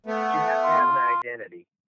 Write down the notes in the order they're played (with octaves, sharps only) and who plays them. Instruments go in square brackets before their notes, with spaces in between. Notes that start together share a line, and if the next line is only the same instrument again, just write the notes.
[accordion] A3 B3
[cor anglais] F4